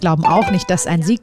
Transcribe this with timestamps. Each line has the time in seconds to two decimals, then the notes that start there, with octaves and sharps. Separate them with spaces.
0.25 A5
0.30 G#5
0.36 F5
0.42 G5
0.47 B4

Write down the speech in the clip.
glauben auch nicht, dass ein Sieg